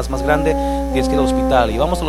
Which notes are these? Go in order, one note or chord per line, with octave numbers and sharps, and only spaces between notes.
C#4
C4
F3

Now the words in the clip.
es más grande, tienes que ir al hospital. Y vamos al